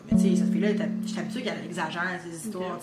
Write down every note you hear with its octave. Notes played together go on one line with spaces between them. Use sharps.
F#3 A3